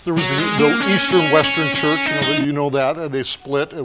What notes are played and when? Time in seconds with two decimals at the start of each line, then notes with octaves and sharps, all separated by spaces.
0.18 F#3
0.38 G#3
0.59 A#3
0.81 C#4
1.11 C#4
1.43 C#4
1.75 C#4
2.06 D#4
2.22 D#4